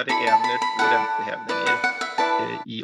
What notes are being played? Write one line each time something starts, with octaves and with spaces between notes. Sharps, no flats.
E4 A4 D5 B5
A5
B5
B5
E4 A4 D5 F#5
E4 B4 D5
F#5
F#5
E5
E4 B4 D5 A5